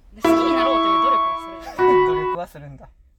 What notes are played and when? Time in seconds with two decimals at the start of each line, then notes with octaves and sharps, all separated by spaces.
0.24 E4 C#6
1.79 F#4 B5